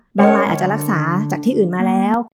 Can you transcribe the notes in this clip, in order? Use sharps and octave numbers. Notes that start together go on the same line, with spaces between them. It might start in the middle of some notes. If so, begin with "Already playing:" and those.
G#3 C#4 A#4 C#5 D#5
D3
A#3